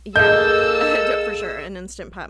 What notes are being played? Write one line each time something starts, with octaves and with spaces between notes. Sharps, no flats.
A#3 G#4 A4 D#5 A5 E6 G6